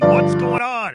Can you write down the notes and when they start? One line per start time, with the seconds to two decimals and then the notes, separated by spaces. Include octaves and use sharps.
0.01 G2 D3 F3 D5